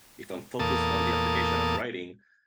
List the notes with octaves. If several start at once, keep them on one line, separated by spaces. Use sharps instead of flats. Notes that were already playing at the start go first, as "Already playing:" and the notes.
E2 A#2 A#3 A4 A5 D#6